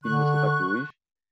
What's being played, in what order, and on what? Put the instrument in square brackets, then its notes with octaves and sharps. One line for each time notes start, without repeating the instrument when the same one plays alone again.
[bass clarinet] D3 [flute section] C#6 F#6